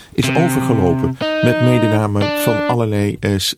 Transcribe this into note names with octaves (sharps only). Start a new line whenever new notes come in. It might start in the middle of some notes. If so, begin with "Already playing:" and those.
C3
D#4
D4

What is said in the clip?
is overgelopen. Met medename van allerlei eh,